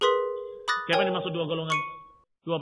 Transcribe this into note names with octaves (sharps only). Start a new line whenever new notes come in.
G#4 A#4 B4 C6 D#6 B6
B5 D6 D#6 F#6 A6 A#6
A#4 C#5 G5 G#5 G7
C#6 C#7 D#7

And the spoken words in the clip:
Siapa yang dimaksud dua golongan? Dua